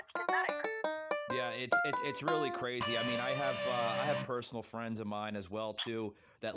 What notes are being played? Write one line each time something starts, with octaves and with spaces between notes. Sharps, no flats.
F4
F#4
D4
A4
D#4
D5
C5
F5
B4
F4
C2 D5